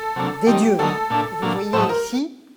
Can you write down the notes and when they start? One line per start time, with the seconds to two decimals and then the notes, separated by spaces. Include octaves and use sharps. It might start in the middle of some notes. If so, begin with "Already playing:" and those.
Already playing: A4
0.16 C3 F#3 A#3 D4
0.47 D#3 G3 C4 D#4 G4
0.63 G4
0.79 D3 F#3 A#3 D#4 A4
1.10 A#2 A3 D4
1.42 A#2 F#3 A#3 D4
1.73 A2 F#3 A3 D#4 C5
1.89 A#4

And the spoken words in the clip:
des dieux. Et vous voyez ici,